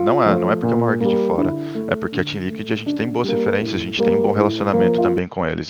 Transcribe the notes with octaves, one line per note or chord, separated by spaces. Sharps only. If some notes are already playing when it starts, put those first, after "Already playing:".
Already playing: F4
F3 A3
A#2
G3 A#3
D3 E4
A3
D3
A3
C#3 D4
G3 A#3
A2
G3 A#3
A2
F3 A#3
F4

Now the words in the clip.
Não é, não é porque é uma org de fora. É porque a Team Liquid a gente tem boas referências, a gente tem um bom relacionamento também com eles.